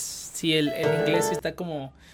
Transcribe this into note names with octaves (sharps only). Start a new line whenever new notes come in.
E5
D3 G3 A#4
F2 D#3 G#3
A4